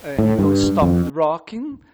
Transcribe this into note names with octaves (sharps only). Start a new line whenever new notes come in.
A2
G2
F2